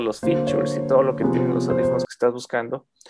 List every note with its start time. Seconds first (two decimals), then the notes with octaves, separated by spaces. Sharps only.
0.23 D3 F#3 A#3 C5
0.47 C#5
1.21 C3 F3 G#3 B3
1.70 C5
1.83 C5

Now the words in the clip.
los features y todo lo que tienen los audífonos que estás buscando,